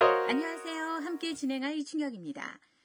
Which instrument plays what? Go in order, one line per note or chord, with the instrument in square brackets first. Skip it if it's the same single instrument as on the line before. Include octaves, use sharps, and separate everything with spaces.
[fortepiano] F#4 A#4 C5 C#5 D#5 F5